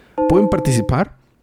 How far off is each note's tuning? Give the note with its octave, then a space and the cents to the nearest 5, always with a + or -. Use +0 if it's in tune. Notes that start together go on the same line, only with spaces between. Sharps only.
D#4 +0 C5 -30 A5 -10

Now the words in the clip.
pueden participar